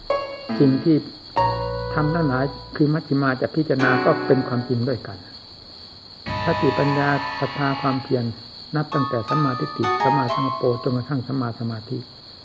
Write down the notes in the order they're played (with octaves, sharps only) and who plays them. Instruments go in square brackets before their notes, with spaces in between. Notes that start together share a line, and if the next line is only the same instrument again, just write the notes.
[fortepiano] C#5
A2
[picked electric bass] A#1 [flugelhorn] B4 [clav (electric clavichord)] C#5 [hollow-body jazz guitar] A#5
[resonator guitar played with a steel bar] B2 F#3 C4 D4 F#4 G#4
[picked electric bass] C#2 G2 A#2 [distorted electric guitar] C#4 A4 [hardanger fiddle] D#5 A5 [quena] B5
[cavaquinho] A5 C#6 D#6
D5 A5 D#6
F#4 F#5 A5 D#6
G#4 D#5 G#5 A#5
E5 C6 C#6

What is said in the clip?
สิ่งที่ทำทั้งหลายคือมัชฌิมาจะพิจารณาก็เป็นความจริงด้วยกันสติปัญญาศรัทธาความเพียรนับตั้งแต่สมาธิติสมาสังโปจนกระทั่งสมาสมาธิ